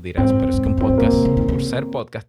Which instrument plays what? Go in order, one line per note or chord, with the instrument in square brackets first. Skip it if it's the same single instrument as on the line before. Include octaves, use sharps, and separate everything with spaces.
[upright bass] G#2 [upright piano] C4
[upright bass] F2
F#2
G#2
F2
[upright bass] F#2 [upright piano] C4
[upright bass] G#2
[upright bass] A#2 [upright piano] A#3
[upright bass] C3
C#3
D#3
C#3